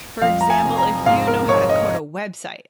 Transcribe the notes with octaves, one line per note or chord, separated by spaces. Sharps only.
F2 F5
A#5
G#5
F1
A#5
G#2 F5
A#4
G#2 C#5
D#5